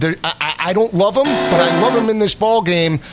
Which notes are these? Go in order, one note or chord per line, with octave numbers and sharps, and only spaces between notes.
D#2 C4 F#4 E5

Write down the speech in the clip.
I, I I don't love him, but I love him in this ball game.